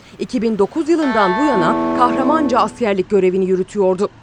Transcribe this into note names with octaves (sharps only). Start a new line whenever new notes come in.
A3
E2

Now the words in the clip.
2009 yılından bu yana kahramanca askerlik görevini yürütüyordu.